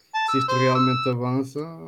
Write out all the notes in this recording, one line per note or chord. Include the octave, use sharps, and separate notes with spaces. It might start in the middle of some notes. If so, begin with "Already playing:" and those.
A5
E6
C5
E6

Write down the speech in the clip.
se isto realmente avança,